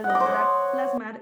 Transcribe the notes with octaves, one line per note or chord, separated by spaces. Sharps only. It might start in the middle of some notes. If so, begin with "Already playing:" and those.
F#5
D#5
D6
C5
C#5